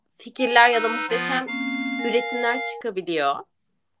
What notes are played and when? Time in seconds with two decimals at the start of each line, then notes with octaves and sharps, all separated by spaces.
0.38 G#5
0.72 D#4 B4 E6
1.09 F3 B3 F4
1.47 A#3 C4 C#4 F5
1.99 A#4 G#5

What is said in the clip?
fikirler ya da muhteşem üretimler çıkabiliyor.